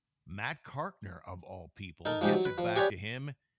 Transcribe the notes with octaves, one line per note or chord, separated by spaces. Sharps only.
D#4 A4 A#4
F3 G#3 D#4 G4
F#3
B4
F3
G4 G#4 B4 C#5 D5 G5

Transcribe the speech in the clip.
Matt Carkner, of all people, gets it back to him,